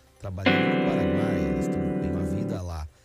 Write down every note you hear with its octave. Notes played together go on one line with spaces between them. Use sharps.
D3 E3 F#3 G3 B3 C4